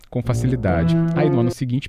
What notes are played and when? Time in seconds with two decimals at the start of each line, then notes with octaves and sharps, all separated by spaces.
0.23 A#1
0.68 E3
1.16 F3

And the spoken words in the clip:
com facilidade. Aí no ano seguinte